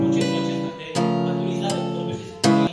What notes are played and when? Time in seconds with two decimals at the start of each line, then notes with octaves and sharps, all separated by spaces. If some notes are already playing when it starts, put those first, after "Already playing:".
Already playing: C#3 E3 G3
0.21 B4
0.95 C#3 F3 A3 A#4
1.70 A4
2.44 C#3 E3 G#3 B4